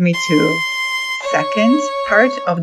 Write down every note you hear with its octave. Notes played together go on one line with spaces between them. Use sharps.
C6
C#5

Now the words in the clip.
me to second part of